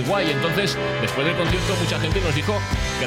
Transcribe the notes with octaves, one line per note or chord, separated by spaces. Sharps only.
A3 D4 E4 G#4
E3 F#4 G#4 C5 D5
G#3 B4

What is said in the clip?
guay, entonces, después del concierto, mucha gente nos dijo que